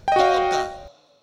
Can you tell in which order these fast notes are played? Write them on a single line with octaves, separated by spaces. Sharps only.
G5 D#5 F#4 F5